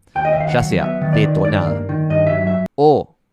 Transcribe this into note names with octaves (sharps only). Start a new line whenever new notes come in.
D#2 G5
D#5
E5
D#3 F5
F#5
F#3
B3 E5
D#3
D5
D#3
G2 D5
A#3
D#3
G2 D#5
E5
F#3
E5